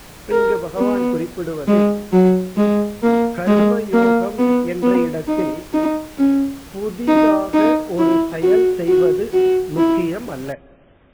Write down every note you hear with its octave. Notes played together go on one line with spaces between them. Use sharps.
A#4
B3
G#3
F#3
G#3
A#3
G#3
A#3
B3
B3
D#4
D#4
C#4
D#4
D#4
E4
F#4
F#4
F#4
E4